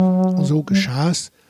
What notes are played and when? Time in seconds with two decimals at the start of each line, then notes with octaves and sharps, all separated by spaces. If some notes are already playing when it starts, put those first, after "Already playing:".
Already playing: F#3
0.69 G3